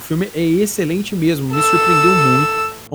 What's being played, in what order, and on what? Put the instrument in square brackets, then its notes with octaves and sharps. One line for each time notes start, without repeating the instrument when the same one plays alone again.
[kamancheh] A4 E6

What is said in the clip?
filme é excelente mesmo, me surpreendeu muito. É